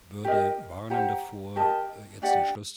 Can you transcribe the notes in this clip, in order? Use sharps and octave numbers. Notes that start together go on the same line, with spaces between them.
G4 A#4 D#5
G4 C5 F#5 A#5
G4 A#4 D#5 A5
D4 G4 D5 F#5